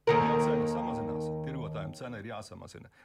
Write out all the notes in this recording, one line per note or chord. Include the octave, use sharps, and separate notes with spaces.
D#2 D#3 A#4